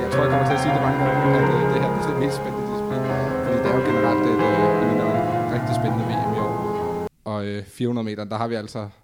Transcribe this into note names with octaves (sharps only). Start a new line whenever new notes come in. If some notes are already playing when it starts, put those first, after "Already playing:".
Already playing: E2 G3 C5
C3 C#5
C3 F5
C3 G5
C#2 F5
C#2
C#2 C5
C#3 C5
F3 A#4
G#3
G#3
G#3
C#2 C5
G#3
G#3
G#3
C3 E5
C5
E2 C#5
C3 C5
C3 C5
G3 C5
G#2
C5
G3
G#2
E3 C5
G#3
C5
G#2
E5
G#2
A#2 F5
A#2 F5
C2 E5
A#2 F5
E3 G5
F2
G#5
G#3
G#3 C6
G#3
F2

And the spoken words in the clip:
Jeg tror, jeg kommer til at sige det mange gange, at øh, det her det er det mest spændende disciplin, fordi det er jo generelt et, øh, i mine øjne, rigtig spændende VM i år. Og øh, 400 meter, der har vi altså